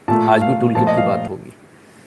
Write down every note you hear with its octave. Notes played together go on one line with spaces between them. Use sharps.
A#2 A3 A5
F5
A#2 F3 A3 A5
D#5
F5